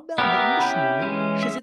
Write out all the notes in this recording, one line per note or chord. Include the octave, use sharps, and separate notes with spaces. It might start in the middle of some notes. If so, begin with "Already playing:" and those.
B3 G4 A#4 E5
C#4 E4 G4
E3 G#3 C#4
E5